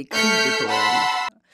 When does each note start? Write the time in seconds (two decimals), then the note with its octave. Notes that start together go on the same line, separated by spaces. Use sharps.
0.11 A3 F6 G6 B6 C#7
0.67 F#5 A5 B5 C6 E6